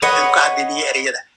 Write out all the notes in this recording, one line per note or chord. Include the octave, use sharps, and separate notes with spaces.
B4 C#5 D#5 F#5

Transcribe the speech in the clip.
aynu ka hadlaynayo ereyada